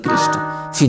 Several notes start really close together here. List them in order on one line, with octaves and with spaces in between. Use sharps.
F#4 D#4 D#3 D4